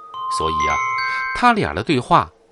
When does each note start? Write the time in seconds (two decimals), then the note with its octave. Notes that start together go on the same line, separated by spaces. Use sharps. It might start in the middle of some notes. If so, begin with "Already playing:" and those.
Already playing: D#6
0.14 C6
0.42 C6
0.60 C7
0.70 E6 C#7
0.98 G6